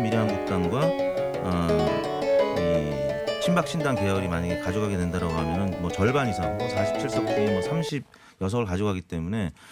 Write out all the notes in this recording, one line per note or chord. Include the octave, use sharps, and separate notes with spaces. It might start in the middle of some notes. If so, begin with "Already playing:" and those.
Already playing: F#2 F#4
D4
G#3
C#3
D2
C#4
F#3
C#3
E2
E2
G#3
F#4
D3 E4
F#2 F#4
C#4 A4
G#3 B4
D3 D5
E2
D4
A3
G#3 D5
C#3
C#3
D4
A3 G#5
B2
B2
D4
D3
F#2
F#2
A3
A5
E3 G#5
C#3
D4
B3
F#3 F#5
G#2
G#2
B3
G#3 E5
A2
A2 E4
C#4 F#4
G#4
F#3 A4
C#3